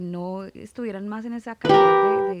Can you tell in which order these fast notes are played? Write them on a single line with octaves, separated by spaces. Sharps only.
B4 G4 A#4